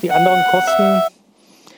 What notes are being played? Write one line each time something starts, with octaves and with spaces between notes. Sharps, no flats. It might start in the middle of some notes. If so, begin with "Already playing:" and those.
F#5
E5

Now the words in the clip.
Die anderen kosten